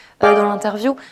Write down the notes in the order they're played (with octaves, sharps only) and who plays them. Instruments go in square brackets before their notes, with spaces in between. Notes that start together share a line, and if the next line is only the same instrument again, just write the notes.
[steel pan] G#4 D5 D#5 F5 G5 D6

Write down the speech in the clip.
euh, dans l'interview.